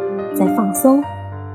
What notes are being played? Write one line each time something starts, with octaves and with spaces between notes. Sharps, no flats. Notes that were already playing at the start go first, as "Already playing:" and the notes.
Already playing: G4
G3
D4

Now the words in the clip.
再放松，